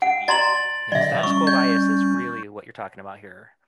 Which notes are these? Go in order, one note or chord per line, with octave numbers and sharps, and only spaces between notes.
F#5 D7
D5 A#5 C6 A6 F#7
B2 D3 F#3 D5 E5
G3 C#4 C#6
D5 G6